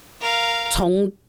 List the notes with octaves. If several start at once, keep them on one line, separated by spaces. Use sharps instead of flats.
A#4 F5